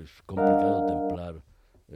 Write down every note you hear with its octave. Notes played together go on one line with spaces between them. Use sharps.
G3 D4 A#4 D#5 F5 F#5